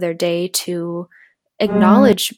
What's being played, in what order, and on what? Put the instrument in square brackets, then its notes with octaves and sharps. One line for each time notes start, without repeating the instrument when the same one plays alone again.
[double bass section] G#3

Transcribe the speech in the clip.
their day to acknowledge